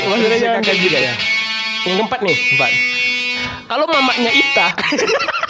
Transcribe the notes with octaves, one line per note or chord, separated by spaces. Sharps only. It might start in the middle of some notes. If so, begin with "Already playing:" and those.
Already playing: G3
G#3
A3
G#3
A3
G#3
A3
B3
C#4
D4
C#4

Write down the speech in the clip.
Maksudnya Maksudnya jangan kakak kayak juga gitu. ya. Yang keempat nih. Empat. Kalau mamanya Ita